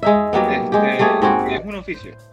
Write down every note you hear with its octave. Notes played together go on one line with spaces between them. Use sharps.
G#3 D#4 E5
F#3 G3 A#3 B3
G#3 G4
G3 A3 A#3 G#4
G#2 C4 C#4 F#4